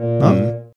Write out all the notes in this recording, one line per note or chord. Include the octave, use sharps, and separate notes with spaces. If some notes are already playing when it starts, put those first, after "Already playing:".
Already playing: A#2